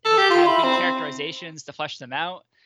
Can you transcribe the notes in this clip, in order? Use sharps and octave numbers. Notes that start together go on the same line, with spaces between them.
A4
G4
F4
E4
C4